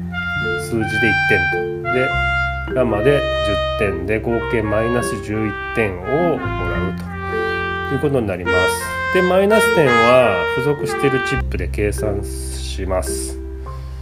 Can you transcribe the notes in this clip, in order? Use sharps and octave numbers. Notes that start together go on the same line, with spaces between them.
F5
G5
F5
D#5
A#4
C#5
G4
G#4
F4
G4
A#4
C5
A#4
G#4
A#4
G4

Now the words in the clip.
数字で1点と。で ラマで10点で合計マイナス11点をもらうと。いうことになります。でマイナス点は付属しているチップで計算します。